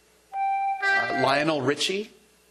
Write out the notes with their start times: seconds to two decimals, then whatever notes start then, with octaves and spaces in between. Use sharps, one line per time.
0.33 G5
0.76 G5
0.82 G4 F5
1.06 F5
1.20 E5
1.31 D5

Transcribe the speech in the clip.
uh, Lionel Richie,